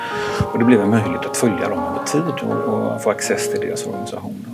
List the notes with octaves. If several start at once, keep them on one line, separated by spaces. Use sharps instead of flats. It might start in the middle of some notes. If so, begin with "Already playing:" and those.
Already playing: A#2 A#4
G#4
C5
A#2 G3 A#4
A#4
G4
G#4
C4
C3 G3 C#4
C#4
C4
C#4
C3 G3 C#4
C4
C#4
C4
A#2 G#3 C#4
A#2 G#3
F4